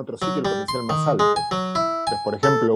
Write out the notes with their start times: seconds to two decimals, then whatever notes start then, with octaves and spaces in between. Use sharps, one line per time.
0.22 F#3
0.45 G3
0.68 C6
0.90 D#3
1.19 G#3
1.36 G#5
1.51 F#3
1.75 E4
2.07 G#5
2.43 A4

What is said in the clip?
otro sitio el potencial más alto. Entonces, por ejemplo,